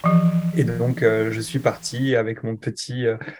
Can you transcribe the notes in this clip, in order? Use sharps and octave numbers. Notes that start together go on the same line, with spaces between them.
E3 F3